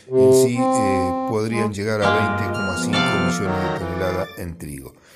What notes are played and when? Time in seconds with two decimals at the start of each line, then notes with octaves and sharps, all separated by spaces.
0.09 C3
0.55 C4
1.51 G#3
2.02 G2 G#3 A#3 F4 G4 D#5
2.54 F3 B3 F6
2.93 C3 A4 D5 F5 F6
3.45 D#3 F#3 A#5 G6 A#6
3.80 E3 D6 A6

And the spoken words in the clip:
en sí podrían llegar a 20,5 millones de toneladas en trigo.